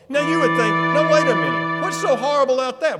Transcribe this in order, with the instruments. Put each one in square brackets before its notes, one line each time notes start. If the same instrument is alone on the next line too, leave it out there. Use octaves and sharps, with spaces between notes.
[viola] E3 D5